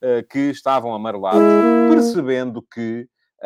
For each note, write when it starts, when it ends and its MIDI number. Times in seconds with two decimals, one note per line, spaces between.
1.33 1.62 56
1.33 1.97 64
1.63 2.11 58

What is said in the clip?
que estavam amarelados, percebendo que,